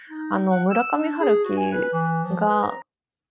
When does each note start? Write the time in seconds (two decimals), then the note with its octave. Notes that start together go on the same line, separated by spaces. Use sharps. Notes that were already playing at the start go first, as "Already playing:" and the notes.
0.09 D#4
0.50 F#5
0.71 E6
0.93 D4
1.20 G#4
1.44 F#4
1.57 G#5
1.72 B4
1.93 E3
2.24 F3
2.46 B4
2.62 A#5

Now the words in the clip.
あの、村上春樹が